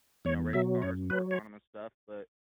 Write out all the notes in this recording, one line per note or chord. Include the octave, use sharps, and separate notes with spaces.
E2 C#5
B2 F#3 E5
F#2 C#5
F#3 B4
C#5